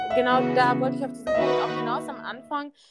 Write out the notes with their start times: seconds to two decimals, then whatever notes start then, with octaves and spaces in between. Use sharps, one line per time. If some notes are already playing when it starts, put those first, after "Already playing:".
Already playing: F#5
0.10 E5
0.28 C#3 E3 B3 F#4
1.27 D#5
1.35 D#3 A#3 D#4 F#4 B4 E5